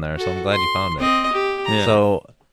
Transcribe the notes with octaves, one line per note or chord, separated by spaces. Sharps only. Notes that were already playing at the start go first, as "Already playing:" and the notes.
F#4 A4
C6
C4 D#5
G4
A#5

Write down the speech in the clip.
there, so I'm glad you found it. Yeah. So